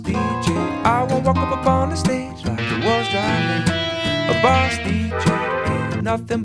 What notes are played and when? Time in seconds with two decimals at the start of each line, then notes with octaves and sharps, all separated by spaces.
0.14 B3 C5 C#5 G#5
0.55 C#4 D#4 F4 G#4 D#5 A5
1.35 D#3 C4 D#4 G4 C5 A5 C6
2.58 A#2
2.82 G4
3.28 E3
3.69 E4
4.54 A#3
5.10 G4 A4 B4 D#5
5.45 C5